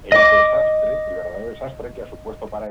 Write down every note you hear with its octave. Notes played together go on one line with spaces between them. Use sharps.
D#5 D6